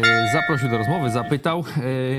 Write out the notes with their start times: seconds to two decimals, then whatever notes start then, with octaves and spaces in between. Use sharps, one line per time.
0.03 F5 A6 A#6 C#7